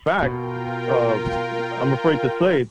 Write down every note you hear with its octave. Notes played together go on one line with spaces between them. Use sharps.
B2 F4 A#4 G5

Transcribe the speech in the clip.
fact, uh, I'm afraid to say